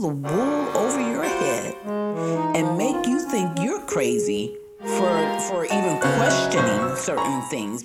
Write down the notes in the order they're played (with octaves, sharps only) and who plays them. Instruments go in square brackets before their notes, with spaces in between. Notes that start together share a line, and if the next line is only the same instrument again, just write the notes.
[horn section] F#2 A#2 D3 G3
G3 F4 F#4 C5
[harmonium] G#3
E3
D#4
F3
D#3
F4
F4
C#4
C#4
[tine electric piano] G#4
[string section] G#3 F4 G4 A#4 F5
[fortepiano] F#4 D#5 A5
C#3 B3 C#4 C5 C#6 F#6
F#3 C#4 D#5 E5 F#6
B1 F#2 C5 C#6
C#6 E6
G#5 A#5 B5 C#6